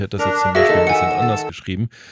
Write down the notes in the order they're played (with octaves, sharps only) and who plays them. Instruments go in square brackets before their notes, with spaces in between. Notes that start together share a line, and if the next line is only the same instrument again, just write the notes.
[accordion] D4 [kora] A#4
[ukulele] F#4 G#4 F5 [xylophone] E5 A#6 [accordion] E6
[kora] D#3 [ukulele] A4
[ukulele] F#5 [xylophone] G#5 C#7
[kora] A4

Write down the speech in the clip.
hätte das jetzt zum Beispiel ein bisschen anders geschrieben,